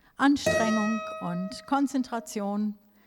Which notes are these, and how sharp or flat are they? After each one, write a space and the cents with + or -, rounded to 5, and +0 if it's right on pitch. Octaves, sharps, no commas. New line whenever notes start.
D#5 +35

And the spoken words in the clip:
Anstrengung und Konzentration.